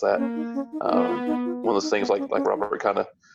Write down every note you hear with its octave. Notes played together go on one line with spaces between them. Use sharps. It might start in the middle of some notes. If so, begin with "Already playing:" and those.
A#3 C#4
D#4
C#4
D#4
F4
B3 D#4
F4
D#4
F4
F4
D#4
B3
C#4
C#4
D#4